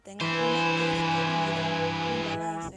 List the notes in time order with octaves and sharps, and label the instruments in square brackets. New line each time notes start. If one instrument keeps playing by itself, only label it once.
[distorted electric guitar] G2 C5 [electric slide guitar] E3 [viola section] B4 G#5